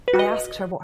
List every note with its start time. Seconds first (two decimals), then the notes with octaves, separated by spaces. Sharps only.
0.08 B4
0.14 F#4
0.19 D#5